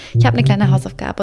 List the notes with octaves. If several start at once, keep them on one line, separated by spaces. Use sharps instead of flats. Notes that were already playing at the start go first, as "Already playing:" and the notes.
A#2
C3
C3